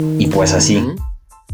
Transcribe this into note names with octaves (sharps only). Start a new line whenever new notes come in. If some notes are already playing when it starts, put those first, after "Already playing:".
Already playing: D#3
D#3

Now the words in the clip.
y pues así.